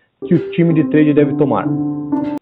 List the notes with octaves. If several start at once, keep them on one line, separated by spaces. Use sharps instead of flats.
G4
C4
D3
D3
D4